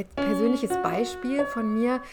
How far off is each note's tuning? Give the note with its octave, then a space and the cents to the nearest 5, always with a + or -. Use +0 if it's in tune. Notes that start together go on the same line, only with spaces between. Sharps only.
C#4 +25
F#4 -25
C#5 +25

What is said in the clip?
persönliches Beispiel von mir.